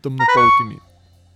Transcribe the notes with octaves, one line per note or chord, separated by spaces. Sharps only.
A#5
B4
C#6